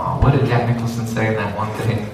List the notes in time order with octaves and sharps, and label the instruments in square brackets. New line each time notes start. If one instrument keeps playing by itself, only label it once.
[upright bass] A#2